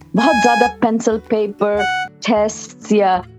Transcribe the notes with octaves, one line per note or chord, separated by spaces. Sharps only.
G#5
F#5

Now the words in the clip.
بہت زیادہ پینسل پیپر ٹیسٹ یا